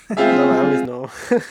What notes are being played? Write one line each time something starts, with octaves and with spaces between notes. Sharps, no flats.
G#3 C4 F4 G#4 E5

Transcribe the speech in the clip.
No mames, no.